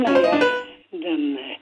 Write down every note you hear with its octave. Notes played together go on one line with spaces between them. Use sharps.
C#4
C5
D#5
D4
B4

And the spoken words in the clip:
nou ja, dan,